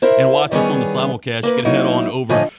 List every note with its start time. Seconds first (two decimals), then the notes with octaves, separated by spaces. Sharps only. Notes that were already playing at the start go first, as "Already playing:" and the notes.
0.02 E4 A#4 C5 E5
0.51 D#3 G3 B3 C#4 G#4
1.43 A#3 E4 B4
1.65 F#3 A#3 D#4 E4
2.29 A2 D3 F3 F4 D#5 G#5